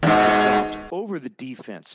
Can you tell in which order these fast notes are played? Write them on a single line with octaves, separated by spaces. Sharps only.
E2 G#2 B2